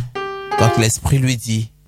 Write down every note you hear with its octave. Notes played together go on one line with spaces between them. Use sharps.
G4
G#4
G4
F4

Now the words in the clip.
quand l'esprit lui dit,